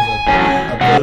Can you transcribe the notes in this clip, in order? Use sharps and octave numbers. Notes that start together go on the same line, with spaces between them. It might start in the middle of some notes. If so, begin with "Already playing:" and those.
Already playing: G#5
A2 F#3 C#4
G#3 C#4 F#5